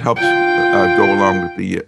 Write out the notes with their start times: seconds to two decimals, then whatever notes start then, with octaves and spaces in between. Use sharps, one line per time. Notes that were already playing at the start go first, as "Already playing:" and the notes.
0.16 F4 G5